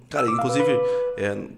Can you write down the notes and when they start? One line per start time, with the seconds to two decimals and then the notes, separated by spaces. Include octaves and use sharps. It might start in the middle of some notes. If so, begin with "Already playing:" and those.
0.18 E6
0.28 D6
0.39 F5
0.49 B4
0.60 B4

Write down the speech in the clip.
Cara, inclusive, é,